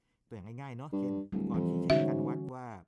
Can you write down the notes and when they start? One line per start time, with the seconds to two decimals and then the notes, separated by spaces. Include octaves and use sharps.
0.92 G2
1.32 D1 G3
1.54 F2 E3
1.90 G#2 D3 C#4 F#4 E5